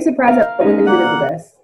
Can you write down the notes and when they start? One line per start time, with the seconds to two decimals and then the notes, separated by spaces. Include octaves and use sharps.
0.28 A#4 F5
0.61 G#3 C#4 D#4
0.86 A#3 D5 F#5